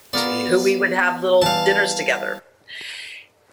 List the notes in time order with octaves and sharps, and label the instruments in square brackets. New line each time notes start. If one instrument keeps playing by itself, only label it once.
[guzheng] B3 F4 A#4 [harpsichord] D5
[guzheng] E3 G3 [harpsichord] F5 A5